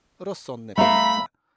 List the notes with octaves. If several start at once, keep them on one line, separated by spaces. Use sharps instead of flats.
A3 E5 F5 A#5 B5